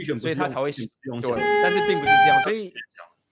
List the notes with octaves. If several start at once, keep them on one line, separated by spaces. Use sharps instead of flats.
G#4
G5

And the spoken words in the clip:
所以他才会对，但是并不是这样，所以